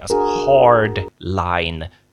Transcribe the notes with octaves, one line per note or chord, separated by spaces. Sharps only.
D4 F#4 G#4 A#4